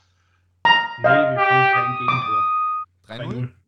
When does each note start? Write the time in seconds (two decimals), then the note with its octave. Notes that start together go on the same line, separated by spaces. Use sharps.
0.65 A#5
1.04 D#5 F5
1.38 G4
1.74 D#6
2.08 D6